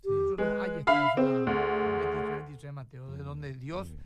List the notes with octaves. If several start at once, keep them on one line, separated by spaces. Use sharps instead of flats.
G4
G#3 B4
D4 E5 F5 B5
C4 G#4
D2 G#4